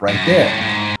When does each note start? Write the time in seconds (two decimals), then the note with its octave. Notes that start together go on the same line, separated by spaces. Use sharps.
0.08 F#2
0.24 G2
0.40 G#2
0.46 A2
0.61 A2
0.69 G#2